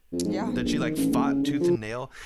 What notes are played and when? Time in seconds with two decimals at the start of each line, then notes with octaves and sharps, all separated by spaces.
0.13 F2
0.24 G#2
0.40 B1
0.52 B1
0.65 A#1
0.80 D#3
0.97 A1
1.11 D#1
1.26 C#3
1.43 D3
1.61 F3